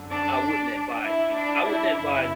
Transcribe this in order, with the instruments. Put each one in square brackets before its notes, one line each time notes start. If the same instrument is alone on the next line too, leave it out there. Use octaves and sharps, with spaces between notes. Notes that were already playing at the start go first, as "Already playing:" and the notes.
Already playing: [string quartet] F#2 D3
D4 D5
E4 E5
D4 D5
E4 E5
F#2 C#3 E3 E4 E5